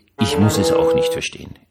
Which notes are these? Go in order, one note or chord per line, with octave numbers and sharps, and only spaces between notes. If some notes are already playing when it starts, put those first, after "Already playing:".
C#3
D3
D#3
E3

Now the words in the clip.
ich muss es auch nicht verstehen.